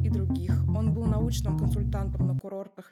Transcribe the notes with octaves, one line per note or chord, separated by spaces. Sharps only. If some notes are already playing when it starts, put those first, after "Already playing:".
Already playing: F2 C3
A#3
C4
F2 C3 A#3
F3
D#3
C2 A#2 F3
D#3
D#3
C2 A#2
C3 F3